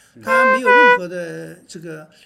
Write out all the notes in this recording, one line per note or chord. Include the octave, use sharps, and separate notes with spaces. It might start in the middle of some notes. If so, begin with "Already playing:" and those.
C5
B4